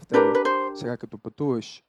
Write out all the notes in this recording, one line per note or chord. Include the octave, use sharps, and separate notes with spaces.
D4 G4 A#4 B4
B4
C5